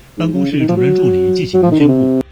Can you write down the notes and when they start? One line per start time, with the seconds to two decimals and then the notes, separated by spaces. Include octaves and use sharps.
0.17 G#2
0.34 C#3
0.51 D3
0.60 D#3
0.68 F3
0.77 F#3
1.53 F#3
1.63 F3
1.71 D#3
1.80 D3
1.88 C3